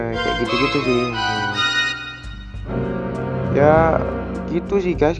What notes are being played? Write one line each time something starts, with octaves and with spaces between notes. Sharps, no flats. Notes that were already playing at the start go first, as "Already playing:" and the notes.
A#3 B4 F5 C6 G6
C#5 C6 C#6 D#6 E6
F4 D#5 D#6
F#5 G5 B5 F#6
D#6 F6 F#6 A#6
C2 F#2 C3 F#3 A#3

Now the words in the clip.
kayak gitu-gitu sih itu. Ya gitu sih guys